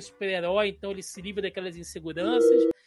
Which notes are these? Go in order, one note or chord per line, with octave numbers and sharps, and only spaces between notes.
E4
F4
A#4
E4
B4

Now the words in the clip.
super-herói, então ele se livra daquelas inseguranças,